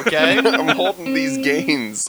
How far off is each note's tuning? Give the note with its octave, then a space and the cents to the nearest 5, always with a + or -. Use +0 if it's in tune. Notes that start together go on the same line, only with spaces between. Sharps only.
C4 +45
C4 +40